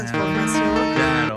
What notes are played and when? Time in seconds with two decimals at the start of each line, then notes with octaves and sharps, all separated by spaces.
0.14 D#3
0.35 A3
0.55 D#4
0.76 A4
0.96 D#3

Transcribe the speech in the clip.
transformación. Claro.